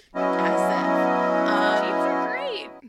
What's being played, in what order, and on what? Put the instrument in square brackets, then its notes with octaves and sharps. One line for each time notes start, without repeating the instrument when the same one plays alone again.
[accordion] F#3 B3 C#4 E4 D#5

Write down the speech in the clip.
As if. Um, Jeeps are great.